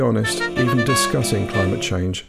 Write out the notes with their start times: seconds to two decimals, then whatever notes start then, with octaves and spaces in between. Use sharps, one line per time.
0.24 D3 F3 A3 A4
0.41 A#4
0.56 D3 F3 A3 D5
0.67 C#5
0.78 D5
0.88 A#2 G3 A#3 E4 C#5
1.21 A#2 G3 A#3 E4
1.54 C#3 F3 C#4 E4 D5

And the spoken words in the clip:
honest, even discussing climate change